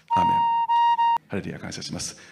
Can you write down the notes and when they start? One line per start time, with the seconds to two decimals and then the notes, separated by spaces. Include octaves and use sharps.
0.11 A#5
0.68 A#5
0.98 A#5